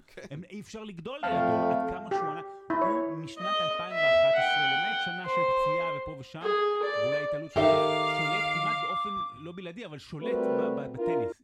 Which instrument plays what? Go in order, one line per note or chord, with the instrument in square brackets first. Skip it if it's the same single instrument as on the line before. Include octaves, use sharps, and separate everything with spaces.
[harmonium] F2 A3 [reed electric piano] F5 A5 F6
[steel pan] G4
E4
C#5
[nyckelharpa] D#5
E5
F#5 G5
C5
G#4
D5
[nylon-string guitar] D#3 D#4 G4 [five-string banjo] A4 A#4 E5 [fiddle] F5 [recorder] D6
[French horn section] G3 A3 C4 F#4 A#4 B4
D4 E4 F4 A#4